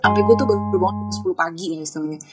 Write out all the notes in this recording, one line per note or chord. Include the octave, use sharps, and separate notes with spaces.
G2 G#3 G#5 C6